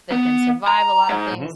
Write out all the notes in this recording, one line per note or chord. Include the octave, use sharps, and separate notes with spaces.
B3
A#5
G#2